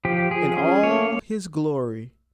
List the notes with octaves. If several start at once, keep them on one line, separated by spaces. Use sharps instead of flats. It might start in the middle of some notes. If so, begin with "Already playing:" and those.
F3 G4
F3 G#4
C#4 G#4
A#3 C#5